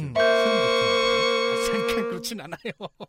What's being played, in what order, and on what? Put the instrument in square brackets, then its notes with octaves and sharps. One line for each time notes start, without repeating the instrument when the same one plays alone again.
[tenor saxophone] A#3 [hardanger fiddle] C5 C#6 [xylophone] E5 G6